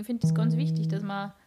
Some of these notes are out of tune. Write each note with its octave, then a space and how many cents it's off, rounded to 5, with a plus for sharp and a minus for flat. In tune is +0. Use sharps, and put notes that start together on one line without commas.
E3 -45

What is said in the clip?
Ich finde das ganz wichtig, dass man